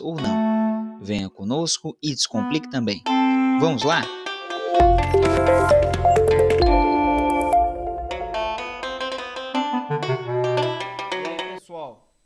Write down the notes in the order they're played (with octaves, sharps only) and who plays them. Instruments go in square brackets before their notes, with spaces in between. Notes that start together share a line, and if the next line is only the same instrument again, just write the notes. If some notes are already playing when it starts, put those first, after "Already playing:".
[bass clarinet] A3 [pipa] F#4
[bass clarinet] B3
[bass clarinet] C4 [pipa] A4
[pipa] A4
G4
F#4
G4
G4
F#4
D4
[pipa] C4 [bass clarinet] E4
[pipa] D3
D3
F#3
D3
[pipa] E3 [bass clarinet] D4
[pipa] F#3
A3
B3
C4
C4
C4
B3
C4
[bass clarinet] C4 [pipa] D4
[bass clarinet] B3
D3
[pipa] F#4
[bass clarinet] C3
B2
[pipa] G4
D4
E4
G3
G3
F#3
E3
F#3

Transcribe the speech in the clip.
ou não. Venha conosco e descomplique também. Vamos lá? E aí, pessoal?